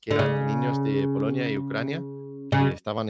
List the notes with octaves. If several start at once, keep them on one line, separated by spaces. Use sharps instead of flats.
D3
C#3
C#3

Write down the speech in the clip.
que eran niños de Polonia y Ucrania, que estaban